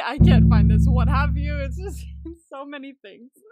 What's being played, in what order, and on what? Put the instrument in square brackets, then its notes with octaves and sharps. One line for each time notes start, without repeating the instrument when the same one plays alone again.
[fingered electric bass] C#2 A2 E3 A3